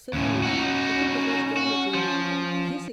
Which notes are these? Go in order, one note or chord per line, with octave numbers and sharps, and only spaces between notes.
D#2 A2 C#4
D#4 F#4
F#4
F3